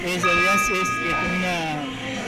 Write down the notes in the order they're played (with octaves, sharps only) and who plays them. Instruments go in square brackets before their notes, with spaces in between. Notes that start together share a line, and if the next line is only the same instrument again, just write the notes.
[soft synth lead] D#6 [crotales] G#6 D7 E7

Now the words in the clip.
en realidad es, es, es una